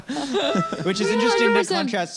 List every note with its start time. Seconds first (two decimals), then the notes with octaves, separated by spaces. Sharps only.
0.43 E5
1.05 A#4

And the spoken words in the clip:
Which is We interesting to contrast.